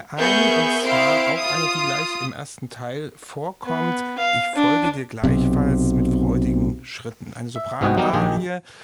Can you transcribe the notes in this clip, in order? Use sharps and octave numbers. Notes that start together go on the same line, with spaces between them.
B3 G#4 A#4 E5 C#6 G6
C4 E4 F5 C6 D7
F4 D#6
B3
F5
D4
B1 C3
E5
C2 G#2 B3 F#4 G#4 G5
F#3 G3 B3 D#4 G4 A#4
A#1 D#3 G4 G#4 G5